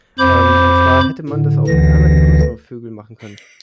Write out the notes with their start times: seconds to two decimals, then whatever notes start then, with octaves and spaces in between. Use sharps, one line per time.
0.19 F2 C5 B5 D6 G6
1.29 A2 D3
1.67 D2 D3 E3 A#6